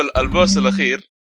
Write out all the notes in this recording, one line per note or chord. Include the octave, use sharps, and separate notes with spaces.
D#4
C#4
G#3
G3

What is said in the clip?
البوس الأخير